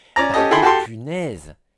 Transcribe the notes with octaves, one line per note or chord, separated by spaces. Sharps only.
C#4 D5 A#5
C#4 G4 A4 D#5
E4 G#4 A4 G5 B5 C6
F#4 G4 A4 G5 C6